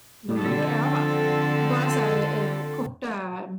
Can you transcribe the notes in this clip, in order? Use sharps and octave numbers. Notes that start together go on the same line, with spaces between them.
D3 F3 C4 A4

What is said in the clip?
när man Mm. börjar öva. Bara så här eh, korta,